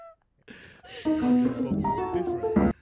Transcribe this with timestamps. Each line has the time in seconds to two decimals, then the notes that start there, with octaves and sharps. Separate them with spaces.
1.05 D#4
1.22 B3
1.45 C4
1.59 C4
1.71 G#1
1.84 A#5
1.98 F#4
2.13 F4
2.27 F4
2.43 A4
2.56 C#2